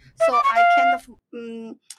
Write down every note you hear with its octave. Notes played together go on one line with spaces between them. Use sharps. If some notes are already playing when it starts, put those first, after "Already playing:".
E5
D6
C#6
F5